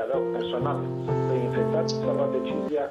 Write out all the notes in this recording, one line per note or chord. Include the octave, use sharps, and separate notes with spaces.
F3 A#4
C3
C3 A4
A3
C4
G3